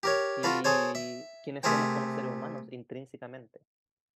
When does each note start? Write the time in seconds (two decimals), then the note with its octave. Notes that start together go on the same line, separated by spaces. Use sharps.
0.03 G4 A#4 C#5
0.43 F4 F#4 A4 B4 F5
0.64 G#4 A4 C5 C#5
0.95 E5
1.63 C3 A3 G#4 A#4 C5 G5